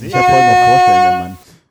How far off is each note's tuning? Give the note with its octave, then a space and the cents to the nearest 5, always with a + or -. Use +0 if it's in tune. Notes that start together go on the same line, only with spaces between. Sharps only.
F#4 -30